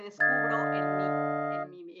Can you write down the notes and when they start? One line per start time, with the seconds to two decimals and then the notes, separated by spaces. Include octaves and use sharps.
0.20 D3 D#5 F5 G#6 A6